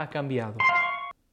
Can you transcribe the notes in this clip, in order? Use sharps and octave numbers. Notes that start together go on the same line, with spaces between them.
C6
F5
C#6